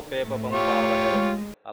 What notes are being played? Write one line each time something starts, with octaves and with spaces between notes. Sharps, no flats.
A2 A3
F4 G4 C#5
G#3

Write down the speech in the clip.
પેપ પંપાલ હે. આ